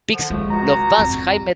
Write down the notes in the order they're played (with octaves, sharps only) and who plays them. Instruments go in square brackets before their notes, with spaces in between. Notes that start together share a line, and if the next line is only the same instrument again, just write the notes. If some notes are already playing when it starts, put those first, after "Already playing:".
[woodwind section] D3 D#3 F3
[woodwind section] D#2 A#2 A3 [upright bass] G#3
[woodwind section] C#2 F#4 A#5
[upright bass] F2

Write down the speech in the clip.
PICs los Vans, Jaime,